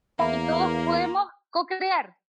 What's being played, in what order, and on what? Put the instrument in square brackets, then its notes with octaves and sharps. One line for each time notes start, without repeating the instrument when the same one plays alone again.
[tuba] E2 [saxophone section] A#3 [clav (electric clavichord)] E4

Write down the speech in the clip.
Y todos podemos co-crear.